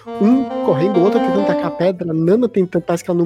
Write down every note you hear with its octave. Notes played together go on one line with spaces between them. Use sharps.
A#3
C4
A#3
A#3
C4
D4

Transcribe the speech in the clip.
um correndo, o outro tentando tacar a pedra, a Nana tentando, parece que ela não